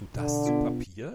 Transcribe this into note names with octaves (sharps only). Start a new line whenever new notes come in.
B2 D3
B3 D4 F4